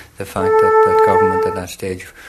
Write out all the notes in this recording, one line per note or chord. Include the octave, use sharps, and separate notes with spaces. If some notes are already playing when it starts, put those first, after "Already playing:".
A4